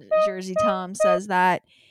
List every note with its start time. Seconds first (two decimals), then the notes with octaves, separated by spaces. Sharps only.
0.11 D#5
0.56 D#5
1.00 D#5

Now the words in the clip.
Jersey Tom says that